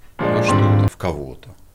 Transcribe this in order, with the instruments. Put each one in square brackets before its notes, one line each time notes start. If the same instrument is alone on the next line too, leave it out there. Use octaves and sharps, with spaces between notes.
[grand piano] A#2 F3 G#3 D4
[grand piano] D#2 D3 G3 C4 F4 [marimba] G#2
[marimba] G#2